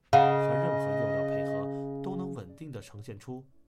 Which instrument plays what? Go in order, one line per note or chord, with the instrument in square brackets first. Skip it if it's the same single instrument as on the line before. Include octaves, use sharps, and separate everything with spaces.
[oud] C#3 [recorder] D#5 [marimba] F5 F#5